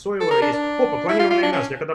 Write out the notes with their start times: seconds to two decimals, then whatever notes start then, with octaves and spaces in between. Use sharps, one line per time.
0.21 A4
0.31 A#4
0.42 D4
0.53 D4
1.09 E4
1.19 F4
1.30 F4
1.43 D4
1.53 C#4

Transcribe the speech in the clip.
соевая, есть, опа, клонированное мясо. Я когда